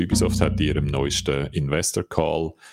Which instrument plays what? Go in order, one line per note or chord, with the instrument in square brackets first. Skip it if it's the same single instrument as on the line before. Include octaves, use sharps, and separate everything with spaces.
[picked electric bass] B1 F#2 G#3 A#3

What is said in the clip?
Ubisoft hat in ihrem neuesten Investor Call